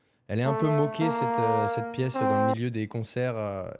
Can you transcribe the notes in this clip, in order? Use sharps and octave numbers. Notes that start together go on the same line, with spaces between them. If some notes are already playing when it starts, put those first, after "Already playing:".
A3
A#3
C4